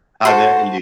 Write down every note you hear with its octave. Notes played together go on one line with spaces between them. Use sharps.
F#4 A4 C5 C6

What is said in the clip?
هذا اللي